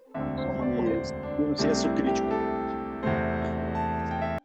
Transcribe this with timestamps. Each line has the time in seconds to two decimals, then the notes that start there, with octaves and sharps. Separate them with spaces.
0.14 E1 D2 D3 C4 E5
0.38 C5
0.62 D5
0.86 C5
1.23 D4
1.58 C2 C3 A3 C4 D4
1.83 E4
2.06 G4
2.31 A4
3.03 E2 C3 A3 C5
3.75 A5
4.11 G5
4.21 E5